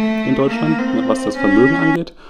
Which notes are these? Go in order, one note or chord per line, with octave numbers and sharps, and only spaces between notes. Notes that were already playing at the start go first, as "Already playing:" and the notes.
Already playing: A3
A#3
C4
C#4